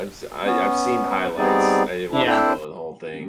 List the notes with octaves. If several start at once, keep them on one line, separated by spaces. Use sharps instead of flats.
B3 C#4
G3 B3 C4 D#4 G#4 D5
D4 E4
C4 D4 E4 A4 C5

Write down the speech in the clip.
I've, I, I've seen highlights. I didn't watch Yeah. the, the whole thing.